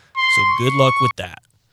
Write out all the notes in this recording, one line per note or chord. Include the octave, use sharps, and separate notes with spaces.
C6
C#6